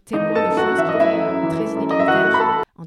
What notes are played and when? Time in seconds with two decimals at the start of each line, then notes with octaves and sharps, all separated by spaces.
0.13 E3 D#4 D#5
0.30 A3
0.35 A4 A5
0.46 F#2
0.57 F#4 F#5
0.62 F#2
0.78 E3 E5
0.89 D#5
0.94 A3
1.00 E4 E5
1.11 F#2
1.27 F#2
1.43 E3
1.60 A3
1.75 F#2
1.91 F#2 D#5
1.99 E5
2.08 E3 F#4 F#5
2.24 A3
2.34 B5
2.40 A4 A5